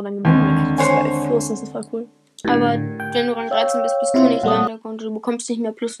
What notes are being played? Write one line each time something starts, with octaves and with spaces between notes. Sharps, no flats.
D#2 D3 G#3 C4 G#6
C5 C#5 G#5
A2 D3 G4 A#4 G#6
G5
C#5 F5 E6
C3 E4 F4
A#2 G3 A3 F#5 D#6